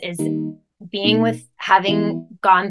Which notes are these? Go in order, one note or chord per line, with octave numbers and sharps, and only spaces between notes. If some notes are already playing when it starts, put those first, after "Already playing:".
D#3 G3 A#3 D#4
B2 A#3 D#4
E3 G3 B3 E4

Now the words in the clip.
is being with having gone